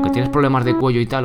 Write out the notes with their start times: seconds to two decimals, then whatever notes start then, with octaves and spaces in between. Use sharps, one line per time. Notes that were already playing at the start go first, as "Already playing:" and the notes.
Already playing: C#4
0.62 E4